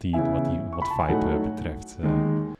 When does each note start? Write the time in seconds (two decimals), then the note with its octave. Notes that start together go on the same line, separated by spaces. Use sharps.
0.13 C#3 E3 B3 E4 G#5
0.73 C#6
0.82 B5
0.91 A5
1.00 G#5
1.09 A2 F#3 A3 D#4 F#5
2.03 D#2 D#3 G#3 D#4